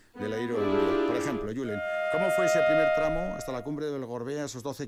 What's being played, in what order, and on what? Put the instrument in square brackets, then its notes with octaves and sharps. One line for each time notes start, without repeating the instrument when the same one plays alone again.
[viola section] B3
D4 E4 F4 G4 G#4 D5
[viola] D#5 F5